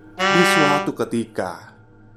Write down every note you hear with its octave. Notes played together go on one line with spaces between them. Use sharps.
G3 F#4